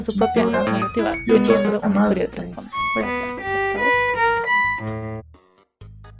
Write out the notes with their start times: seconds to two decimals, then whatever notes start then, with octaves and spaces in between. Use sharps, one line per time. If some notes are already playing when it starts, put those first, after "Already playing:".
0.22 F#5
0.36 A#3
0.54 C5
0.67 A2
0.82 D#6
0.99 E4
1.14 C#7
1.29 B3
1.50 C#5
1.65 G#3
2.75 C#6
3.05 B3
3.42 G4
3.80 B4
4.17 A#4
4.47 B5
4.83 A2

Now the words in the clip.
su 15 propia horas narrativa, teniendo una historia de de 30. trasfondo. Gracias. ¿Es todo?